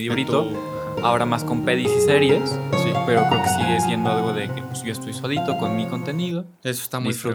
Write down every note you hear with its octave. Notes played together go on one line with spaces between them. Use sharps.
D#2 A#4
D#3
D#2 C5
D#2
F#3 A#4
D#2
D#3
F#3
F#2 G#4
C4
C#3 A#4
C#3
F3 C#5
F3 F5
C#3 F#5
A#5
F#2
F#5
F3 G#5
F3
C3 F#5
C3
C3
C3
C4
C3
F3 F5
F5
F3
C#5
C3
C3